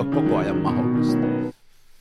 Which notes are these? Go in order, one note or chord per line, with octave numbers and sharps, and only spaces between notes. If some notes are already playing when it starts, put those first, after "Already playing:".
Already playing: C#3
D#3
F#3
D#3
D#3
B2
B2
D#3
F#3
B3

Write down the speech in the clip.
ole koko ajan mahdollista.